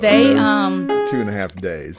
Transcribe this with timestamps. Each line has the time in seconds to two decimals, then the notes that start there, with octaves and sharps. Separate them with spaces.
0.11 C#4
0.89 G#4